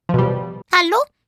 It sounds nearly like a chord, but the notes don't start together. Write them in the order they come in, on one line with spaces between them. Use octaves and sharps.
F3 B2 G3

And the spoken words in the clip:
Hallo?